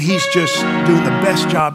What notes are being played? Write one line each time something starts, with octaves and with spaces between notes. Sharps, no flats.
C#5
D#3 F#3 A#3 C#4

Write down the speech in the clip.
he's just doing the best job